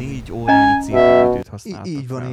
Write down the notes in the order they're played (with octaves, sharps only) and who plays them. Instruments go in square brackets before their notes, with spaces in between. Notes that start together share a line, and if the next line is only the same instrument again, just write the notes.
[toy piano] C#4 D#5 A#5 [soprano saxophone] G#5
[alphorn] B2 [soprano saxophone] E5